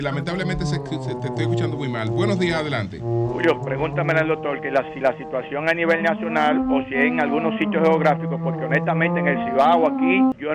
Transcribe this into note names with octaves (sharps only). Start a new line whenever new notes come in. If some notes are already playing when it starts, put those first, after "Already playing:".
E3
D#3
D3
D3
C#3
C3
B2
B2
A#2
B2
A#2
B2
A#2
B2
C#3
D3
D#3
G3
G#3
A3
A#3
C4
C4
B3
B3
A#3
A3
G#3
F#3
E3
E3
E3
D#3
E3
E3
F3
A#3
B3
C#4
C4
C4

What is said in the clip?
Lamentablemente se- se- te estoy escuchando muy mal. Buenos días, adelante. Julio, pregúntame al doctor que la, si la situación a nivel nacional o si en algunos sitios geográficos, porque honestamente en el Cibao aquí yo